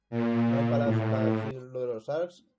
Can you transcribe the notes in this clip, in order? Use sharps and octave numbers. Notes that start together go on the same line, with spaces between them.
A#2
A2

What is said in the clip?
no hay palabras para decir lo de los Sharks.